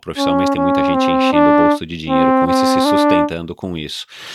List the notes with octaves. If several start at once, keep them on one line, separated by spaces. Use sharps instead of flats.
C#4
C#4
C4
D4
C4
C4
D4